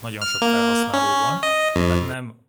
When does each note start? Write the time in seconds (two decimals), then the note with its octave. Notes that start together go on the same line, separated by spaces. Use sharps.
0.22 F6
0.42 A#3
0.93 C#4
1.43 D#5
1.76 F2